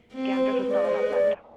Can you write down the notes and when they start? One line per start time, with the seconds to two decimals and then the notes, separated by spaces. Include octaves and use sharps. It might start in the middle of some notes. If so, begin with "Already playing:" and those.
0.14 C4
0.33 C5
0.52 B4
0.70 G#3 D5
0.85 C5
0.99 B4
1.13 D5